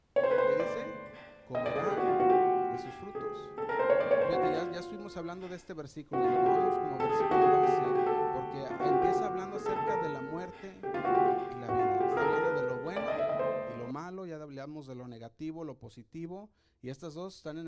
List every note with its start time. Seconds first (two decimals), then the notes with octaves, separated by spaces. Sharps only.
0.16 C#5
0.23 C5
0.31 B4
0.38 C5
0.60 D5
1.55 D#5
1.66 D5
1.76 G#4
1.87 G4
1.98 F#4
2.08 F4
2.20 F#4
2.30 G4
3.15 G#4
3.58 A4
3.69 A#4
3.79 C5
3.90 C#5
4.00 D5
4.11 C#5
4.21 C5
4.32 F#4
4.43 F4
6.13 F#4
6.24 F4
6.36 F#4
6.46 G4
6.56 G#4
7.00 A4
7.09 G#4
7.20 G4
7.31 F#4
7.41 G#4
7.63 G4
7.85 F#4
7.95 G4
8.06 A4
8.70 F4
8.80 F#4
8.91 G4
9.02 G4
9.12 G4
9.55 G#4
9.66 A4
9.76 A4
9.87 A#4
10.83 G4
10.94 F4
11.05 F#4
11.15 G4
11.25 G4
11.69 F#4
11.79 F4
12.00 G4
12.12 G#4
12.17 A#4
12.22 A4
12.33 A#4
12.43 B4
12.96 D5
13.08 D#5
13.18 E5
13.29 D#5
13.39 C5